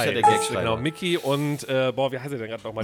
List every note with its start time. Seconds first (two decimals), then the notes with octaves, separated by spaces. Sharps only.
0.23 A4 G#5